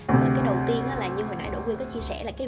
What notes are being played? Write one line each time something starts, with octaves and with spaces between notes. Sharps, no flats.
D2 C3